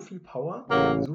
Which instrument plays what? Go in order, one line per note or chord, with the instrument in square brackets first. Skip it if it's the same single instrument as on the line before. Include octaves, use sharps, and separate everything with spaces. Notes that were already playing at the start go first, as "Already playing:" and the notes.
[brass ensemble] A1 C#3 [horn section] F#3 A#3